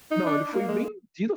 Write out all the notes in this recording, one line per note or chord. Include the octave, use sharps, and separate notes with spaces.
D#4
D4
A#3
G#3